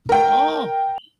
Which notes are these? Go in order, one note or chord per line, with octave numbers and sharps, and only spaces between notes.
A#4 G5